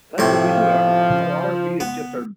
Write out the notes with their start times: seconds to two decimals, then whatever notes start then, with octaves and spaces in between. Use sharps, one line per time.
0.18 A2 C3 F3 C6
1.10 C#3
1.80 B3